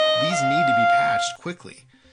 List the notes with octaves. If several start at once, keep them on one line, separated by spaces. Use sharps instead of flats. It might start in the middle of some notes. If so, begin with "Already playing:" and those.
Already playing: D#5
F5